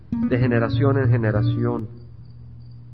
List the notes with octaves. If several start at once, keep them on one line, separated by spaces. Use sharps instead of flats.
A#3
B3
C4
A#2 C#4
A#2
A#2
A#2 D4